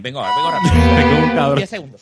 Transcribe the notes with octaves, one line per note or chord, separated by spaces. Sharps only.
F#5 B5
E2 A#3 B3 G4